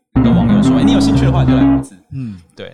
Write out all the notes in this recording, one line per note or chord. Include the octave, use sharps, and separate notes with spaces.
C2 A#2 C4
A#3
F3
A#3
E1 E2 C3 G#3
C4
G#1 G#2 C#4
C#2 C3
C2 C3 C4
C#4